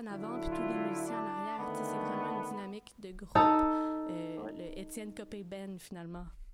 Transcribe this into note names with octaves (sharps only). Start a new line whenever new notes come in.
D3 F#3 E4
F4
D4
D3 D#3 A3 B3
D#4 A4